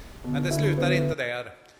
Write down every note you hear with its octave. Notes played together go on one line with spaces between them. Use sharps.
B2 D3
D3 E4
D3 B3